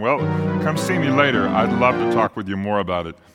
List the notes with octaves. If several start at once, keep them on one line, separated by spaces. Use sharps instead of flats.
G2 D#3 F#3 A#4
B4
A2 E3 G3 C4 C#5
D5
F2 D3 G3 B3 E5
F#5
A#2 F3 A#3 D4 F4 G5